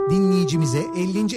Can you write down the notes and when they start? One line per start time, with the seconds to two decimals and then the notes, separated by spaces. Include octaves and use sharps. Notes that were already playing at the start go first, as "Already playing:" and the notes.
Already playing: G4
0.52 E4
1.12 E4